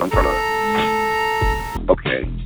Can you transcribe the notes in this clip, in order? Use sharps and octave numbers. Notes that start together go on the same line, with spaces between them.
A4 A#5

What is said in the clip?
I'm trying to. Okay.